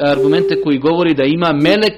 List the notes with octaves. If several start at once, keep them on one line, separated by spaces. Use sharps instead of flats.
G4
D#4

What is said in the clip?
argumente koji govori da ima melek